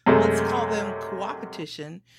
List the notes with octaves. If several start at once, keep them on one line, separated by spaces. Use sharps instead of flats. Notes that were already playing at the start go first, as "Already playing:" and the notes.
F#2 C3 G#3 A3